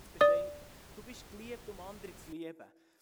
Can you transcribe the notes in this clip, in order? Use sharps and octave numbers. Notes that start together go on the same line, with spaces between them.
D5 D#6